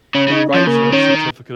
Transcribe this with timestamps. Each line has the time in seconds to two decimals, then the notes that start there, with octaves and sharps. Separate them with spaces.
0.14 C#3 C#4 C#5
0.28 C#3 D#4 D#5
0.49 F3 C#4 C#5
0.66 C#3 A#3 A#4
0.92 D#3 C#4 C#5